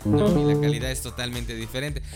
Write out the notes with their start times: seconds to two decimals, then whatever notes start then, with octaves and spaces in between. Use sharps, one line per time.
0.05 G#2
0.13 D3
0.21 G#3
0.28 F3
0.36 D3